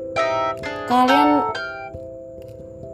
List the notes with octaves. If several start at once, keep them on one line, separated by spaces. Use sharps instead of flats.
D#4 E5 G5
D4 G#4
C#6
A4 F#5 A#5 G6
G5 F6